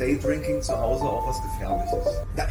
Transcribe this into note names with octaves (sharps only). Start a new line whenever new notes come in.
C5
E5
A5
F5
B4
D5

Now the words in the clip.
Daydrinking zu Hause auch was Gefährliches. Na,